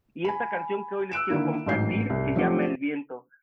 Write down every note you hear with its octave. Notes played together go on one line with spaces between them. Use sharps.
G#5 B5
E6 F#6 D7 E7
D3 D#3 A#3 E4
A1 G#2 F#3 G6 C7
C2
F3 F#3 A3 C4 F#4 G4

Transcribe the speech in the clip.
Y esta canción que hoy les quiero compartir se llama El viento.